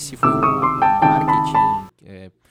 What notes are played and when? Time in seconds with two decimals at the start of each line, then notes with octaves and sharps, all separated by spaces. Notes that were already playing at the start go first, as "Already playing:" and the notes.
0.23 C#2 C3 D#3 D6 E6
0.43 C#6 D#6
0.62 C6 D6
0.82 G5 A5
1.01 C#2 C3 D#3 G5 A5
1.28 A5 B5
1.54 A5 B5